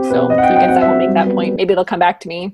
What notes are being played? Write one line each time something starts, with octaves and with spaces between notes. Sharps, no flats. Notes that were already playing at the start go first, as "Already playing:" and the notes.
Already playing: C4 G4
B2 B4
C4 D#5
F#5
G5
F#3
G5
C4 F#5
E5
F#3
G3
B3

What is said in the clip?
So I guess I won't make that point. Maybe it'll come back to me.